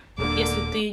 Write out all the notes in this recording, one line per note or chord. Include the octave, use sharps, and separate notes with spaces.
D#1 D3 A#3 D6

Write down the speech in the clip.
если ты